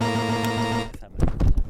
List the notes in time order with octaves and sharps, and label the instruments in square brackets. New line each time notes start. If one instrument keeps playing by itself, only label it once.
[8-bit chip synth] A2 A#3 A#5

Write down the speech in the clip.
rett over fem minutter.